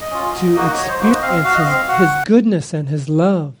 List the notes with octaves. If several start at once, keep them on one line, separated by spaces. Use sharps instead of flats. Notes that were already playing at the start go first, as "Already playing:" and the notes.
Already playing: D#5
C#4 F4
F#3
A#3 D#4 F#4
F#3 C#5
C5
A#3 D#4 F#4 C5
D#5
C4 F5
F5
F#4 F5
D#5
C4 F5
F#4 F#5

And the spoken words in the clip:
to experience his, his goodness and His love.